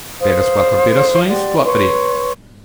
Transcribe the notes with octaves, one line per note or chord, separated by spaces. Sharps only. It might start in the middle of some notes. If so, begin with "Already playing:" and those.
C5 F5 D#6
G4 D5 F#5 C6
B4 C#5 C6 C#6